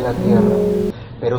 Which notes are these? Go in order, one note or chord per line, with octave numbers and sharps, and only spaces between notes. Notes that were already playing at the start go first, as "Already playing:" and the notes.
F#3
G#3
F#3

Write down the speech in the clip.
la tierra, pero